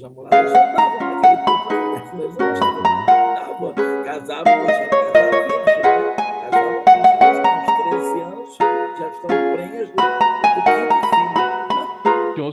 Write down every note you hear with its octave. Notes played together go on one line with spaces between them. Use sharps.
C#4 G#4 B4 F5
F#5
A#5
C#4 F4
F#5
B5
D#4 G#4 B4
C#4 F#4 A#4
B5
A#5
F4 A#4 F#5
C#4 G#4 B4
D#4 A#4 F5
D#5
C#5
F4 A#4 D#5
C#5
C#5
D#5
F4 G#4 B4 F#5
G#5
F4 A#4 F#5
F#5
F#5
C#4 G#4 B4 F#5
A#5
A#5
C#4 G#4 B4
F4 G#4 B4 A#5
C#4 F4 G#4
C#4 F#4 B4 B5
A#5
G#5
D#4 F#4 A#4 F#5
A#5
B5
A#5
D#4 F#4 B4 B5
B5
F4 G#4 B4 A#5